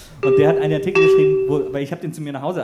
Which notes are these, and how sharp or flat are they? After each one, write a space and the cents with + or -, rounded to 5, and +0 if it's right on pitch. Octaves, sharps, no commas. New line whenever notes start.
G4 +20
G4 -30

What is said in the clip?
Und der hat einen Artikel geschrieben, wo, weil ich habe den zu mir nach Hause